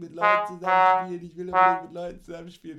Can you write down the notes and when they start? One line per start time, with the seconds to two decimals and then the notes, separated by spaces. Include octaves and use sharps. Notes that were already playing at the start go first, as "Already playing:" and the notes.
0.22 G#3
0.66 F#3
1.54 F#3